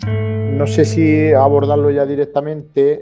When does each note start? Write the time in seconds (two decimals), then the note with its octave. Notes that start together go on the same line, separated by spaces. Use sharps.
0.03 G#2 A3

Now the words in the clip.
no sé si abordarlo ya directamente.